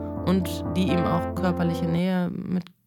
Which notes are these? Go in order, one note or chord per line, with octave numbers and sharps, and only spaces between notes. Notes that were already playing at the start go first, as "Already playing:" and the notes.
Already playing: F2 E3 A3 D4
F2
E3 D4
F2
A3 C4
F2
F3 C4
B3